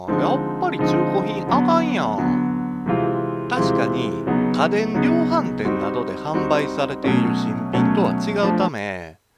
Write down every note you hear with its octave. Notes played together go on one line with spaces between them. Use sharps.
D3 F3 G#3 C4 D#4
D3 F3 G#3 C4 D#4
D3 F#3 B3
D3 F#3 B3
C3 E3 G#3 C4 F4
C3 E3 G#3 C4 F4
C#3 F#3 B3 D#4
C#3 F#3 B3 D#4
G3 C4 D#4 F#4
G3 C4 D#4 F#4
B2 F#3 A3 C#4
B2 F#3 A3 C#4
F3 A3 D4